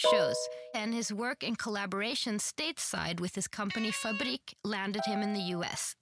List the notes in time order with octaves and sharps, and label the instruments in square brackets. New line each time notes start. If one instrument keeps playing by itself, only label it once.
[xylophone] B4 B5 C6 [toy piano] D#5
[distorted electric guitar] F#4
C#5
[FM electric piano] E5 [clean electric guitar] G5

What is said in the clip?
shows. And his work in collaboration stateside with his company Fabrik landed him in the US.